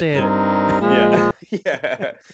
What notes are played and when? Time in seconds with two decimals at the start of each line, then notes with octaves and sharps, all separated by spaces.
0.14 G2 G3 C4 D#4 A#4
0.80 A#2 F3 G#3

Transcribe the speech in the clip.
they- yeah, yeah.